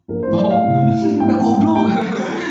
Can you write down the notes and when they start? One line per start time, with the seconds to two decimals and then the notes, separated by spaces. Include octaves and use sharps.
0.08 A#1 A#4
0.23 A2 C5
0.37 D5
0.46 G3 F5
0.64 A2
0.83 A2
1.01 G3
1.20 A2 G5
1.38 E3
1.57 A2
1.76 G3 G5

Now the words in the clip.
Tok. Eh goblok.